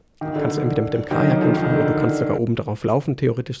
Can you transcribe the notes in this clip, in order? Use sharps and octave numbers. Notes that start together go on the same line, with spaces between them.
D#3
D3
D#3 F#3
D#3
D3 F3
D#3
D3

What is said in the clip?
kannst du entweder mit dem Kajak hinfahren oder du kannst sogar oben drauf laufen, theoretisch.